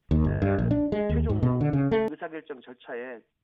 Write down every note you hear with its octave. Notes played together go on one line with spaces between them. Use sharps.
D#2
G1
G2
A#1
D4
G#3
D#2
G#2
B2
D3
C#3
A3